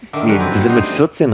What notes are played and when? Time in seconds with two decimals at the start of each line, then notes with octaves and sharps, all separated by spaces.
0.13 D3 D#3 A#4 E5 D6
0.28 F#3 G3 C#4 A#4 B4
0.40 E3 C4 E4
0.54 A#3 F#4
0.68 D4 D#4 C5
0.81 G3 A3 C4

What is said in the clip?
Nee, wir sind mit 14